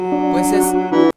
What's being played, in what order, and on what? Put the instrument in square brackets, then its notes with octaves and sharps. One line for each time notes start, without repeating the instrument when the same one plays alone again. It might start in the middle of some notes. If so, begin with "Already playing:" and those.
Already playing: [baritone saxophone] F#3
[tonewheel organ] D4
F#4
[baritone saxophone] E3 [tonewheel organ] D4